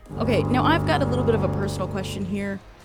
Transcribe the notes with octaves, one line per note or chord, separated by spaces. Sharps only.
G1 D2